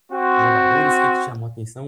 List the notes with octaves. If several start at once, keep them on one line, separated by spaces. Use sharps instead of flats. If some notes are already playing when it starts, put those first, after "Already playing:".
C4 F#4